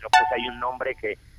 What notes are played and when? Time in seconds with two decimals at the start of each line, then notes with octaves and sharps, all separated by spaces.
0.13 F#5 A5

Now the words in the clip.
yo puse ahí un nombre que